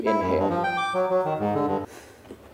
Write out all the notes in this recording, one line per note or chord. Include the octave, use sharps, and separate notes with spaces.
E4
F#2
G2
F3
G5
D6
F#3
F#3
D#3
G#2
D3
G2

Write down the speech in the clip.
inhale.